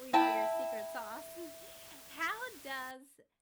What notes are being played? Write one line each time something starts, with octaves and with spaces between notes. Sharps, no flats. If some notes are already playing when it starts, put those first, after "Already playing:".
E4 G5 A5 B5